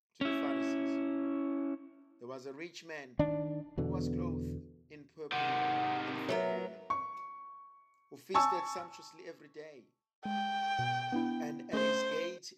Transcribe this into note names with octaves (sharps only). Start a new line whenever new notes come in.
C#4 E4
D#3 D4
E2 B2 D3
C3 D#3 F#5
F#3 B3 A#4 E5
C#6
G#5 A5 C#6 E6
G#3 G5
B2
B3 D4 E4
A3 C#4 G#4 C5